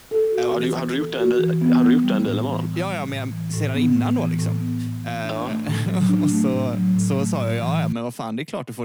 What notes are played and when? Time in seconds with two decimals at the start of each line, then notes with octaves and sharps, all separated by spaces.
0.11 A4
0.32 F#4
0.54 E3
0.75 B3
0.96 A4
1.18 F#4
1.39 E3
1.61 B3
1.82 B3
2.03 G3
2.25 A2
2.46 E3
2.68 B3
2.89 G3
3.10 A2
3.31 E3
3.53 A2
3.74 B3
3.96 A2
4.17 E3
4.39 A2
4.60 B3
4.82 A2
5.02 E3
5.24 D4
5.46 A3
5.67 A2
5.88 F#3
6.09 D4
6.32 A3
6.53 A2
6.74 F#3
6.95 A2
7.16 A3
7.38 A2
7.60 E3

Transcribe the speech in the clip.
Har du, har du gjort den, har du gjort den dealen med honom? Ja, ja, men sedan innan då liksom. Eh, Ja. och så, så sa jag, ja, ja, men vad fan, det är klart du får